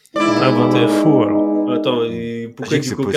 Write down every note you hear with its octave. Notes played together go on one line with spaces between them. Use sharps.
G#3 B3 D#4 E4 D5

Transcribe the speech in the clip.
Ouais, T'as bah, inventé, bah, euh, faux alors. Attends, et pourquoi du c'est coca?